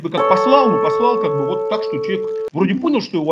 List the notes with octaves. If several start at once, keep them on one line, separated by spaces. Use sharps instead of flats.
A4 C#5